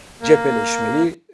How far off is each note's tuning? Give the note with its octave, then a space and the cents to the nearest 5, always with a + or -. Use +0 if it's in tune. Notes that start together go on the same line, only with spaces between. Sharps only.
A#3 -5